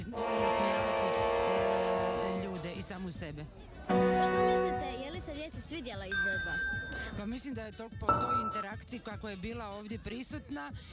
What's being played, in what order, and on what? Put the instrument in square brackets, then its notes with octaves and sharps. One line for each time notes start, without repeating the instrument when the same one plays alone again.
[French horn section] F2 A2 A3 A#3
[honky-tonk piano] F#3 B3 [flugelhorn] F#4
[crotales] G6
[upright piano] E6